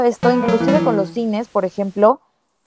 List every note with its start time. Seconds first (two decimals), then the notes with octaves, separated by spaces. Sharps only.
0.23 F3 B3
0.42 A#3
0.48 F#3
0.60 E3
0.68 G3
0.74 F#3
0.79 E3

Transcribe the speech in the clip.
esto, inclusive con los cines, por ejemplo,